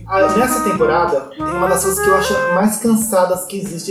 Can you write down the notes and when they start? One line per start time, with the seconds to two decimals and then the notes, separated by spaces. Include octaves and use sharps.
0.19 D#4
0.48 D#4
0.78 F4
1.37 D#4
1.52 F4
1.67 G4
1.81 G4
1.96 G#4
2.25 C5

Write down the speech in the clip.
Ah, Nessa temporada, tem uma das coisas que eu acho mais cansadas que existe.